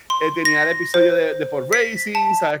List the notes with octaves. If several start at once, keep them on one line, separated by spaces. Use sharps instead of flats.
C6
A#6
C5
B6
A5